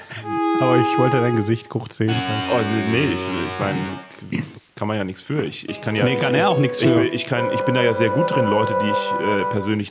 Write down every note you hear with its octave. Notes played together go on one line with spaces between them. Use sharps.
E4 G#4
C#4 F#4
G#3
B3
C#5
E3
G3 B4 C5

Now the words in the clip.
Aber ich wollte dein Gesicht kurz sehen, falls. Oh, nee, ich, ich meine, kann man ja nichts für. Ich, ich kann ja. Nee, ich, kann er ich, auch nichts ich, für. bin- Ich, kann, ich bin da ja sehr gut drin, Leute, die ich äh, persönlich